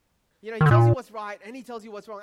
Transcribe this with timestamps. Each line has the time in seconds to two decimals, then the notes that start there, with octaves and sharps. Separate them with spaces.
0.61 D#3
0.66 D3
0.71 A#2